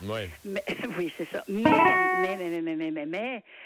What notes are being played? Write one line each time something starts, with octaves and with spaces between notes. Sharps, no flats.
D#4
A4
E4
F#4